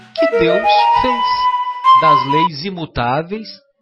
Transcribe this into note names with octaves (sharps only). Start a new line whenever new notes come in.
E5
A#4
D#5
G#5
A#5
B5
C6
B5
B5